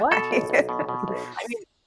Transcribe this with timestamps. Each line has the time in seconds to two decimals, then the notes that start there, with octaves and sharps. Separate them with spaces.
0.11 B2 A4
0.31 B1
0.50 B1
0.69 B2
0.89 B2
1.08 B1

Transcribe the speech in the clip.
what? I mean,